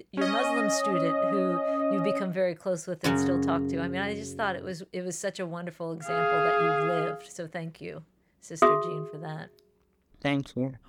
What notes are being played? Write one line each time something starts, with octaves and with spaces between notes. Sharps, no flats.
C#4 D#5
F#2 C#3 F#3
G#4 F5
F#4 G#4 E5 C6 D#6